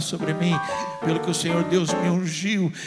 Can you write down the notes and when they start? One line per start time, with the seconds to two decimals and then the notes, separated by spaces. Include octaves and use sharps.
0.20 G3 D#4 G4
0.51 G5 B5 C#6 D6 G6
0.69 C#5 A5 B5
1.02 D3 A#3 F#4 A4
1.48 F#2 D4 D#4 C7 D7
1.88 G#3 C4 D4 G#4 A4 C#5